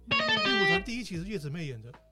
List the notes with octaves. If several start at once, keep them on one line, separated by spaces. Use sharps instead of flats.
C#5
D#5
A4
D#5
G4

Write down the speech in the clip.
嗯。玉蒲团第一集是叶子妹演的，